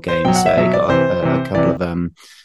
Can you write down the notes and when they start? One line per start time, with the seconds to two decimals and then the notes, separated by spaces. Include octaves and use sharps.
0.08 C5
0.25 B2 F#3 G5
0.36 F#5
0.46 E5
0.57 B2 F#3 E5
0.73 D5
0.89 C3 E3 C5
1.22 C3 E3
1.54 C3 E3 D5